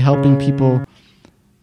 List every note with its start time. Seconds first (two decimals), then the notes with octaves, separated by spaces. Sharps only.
0.13 C#3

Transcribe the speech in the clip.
helping people